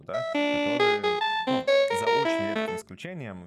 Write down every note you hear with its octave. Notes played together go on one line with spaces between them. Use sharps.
E5
D4
G#4
G#4
A5
C4
C#5
A#4
A#4
E4
A3
A4